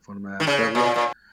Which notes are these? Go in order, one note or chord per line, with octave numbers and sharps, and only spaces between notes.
D#3
C#3
A#2
A#2